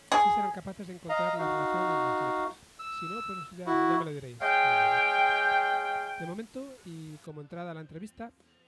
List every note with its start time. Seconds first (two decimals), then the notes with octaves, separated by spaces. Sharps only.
0.12 G#4
1.09 D#5 F5 A#5
1.39 D#4 F#4 F5
2.79 E6
3.66 E4 F#4
4.41 G#3 C#5 F5 G5